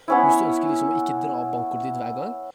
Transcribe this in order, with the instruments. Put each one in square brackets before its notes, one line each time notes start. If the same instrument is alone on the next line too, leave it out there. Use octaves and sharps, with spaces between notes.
[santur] B3 C#4 E4